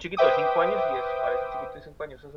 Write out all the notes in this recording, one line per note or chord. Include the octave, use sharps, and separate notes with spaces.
B4 C5 E5 G5 D6 D#6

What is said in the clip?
chiquito de 5 años y es, parece chiquito de 5 años. Eso